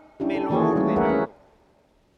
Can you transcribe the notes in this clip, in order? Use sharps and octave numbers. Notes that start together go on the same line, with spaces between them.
C#4 D4 E4 G4
A4
D#3 E3 A#3 F#4 G#4 C#5
G3 A3 C#4 E4
G#4 A#4 B4 C#5 E5 F#5
C#4